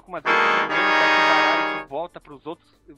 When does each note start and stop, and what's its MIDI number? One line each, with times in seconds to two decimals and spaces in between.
0.26 0.63 47
0.26 0.63 51
0.26 0.63 56
0.26 0.63 58
0.26 0.63 62
0.26 0.63 69
0.70 1.79 51
0.70 1.79 55
0.70 1.79 63
0.70 1.79 65
0.70 1.79 68
0.70 1.79 73